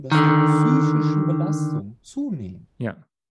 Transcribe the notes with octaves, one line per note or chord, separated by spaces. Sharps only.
D3 D#3